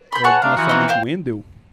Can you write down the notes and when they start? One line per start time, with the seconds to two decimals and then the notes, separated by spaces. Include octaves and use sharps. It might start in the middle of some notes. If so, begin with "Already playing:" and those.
0.12 B5 C6 G6
0.24 G#4 B4 C#5 F#5 A5 C#6
0.42 A3 D4 F5 A#5
0.56 E3 F3 F#4
0.69 C4 D#4
0.88 C5 F5 G5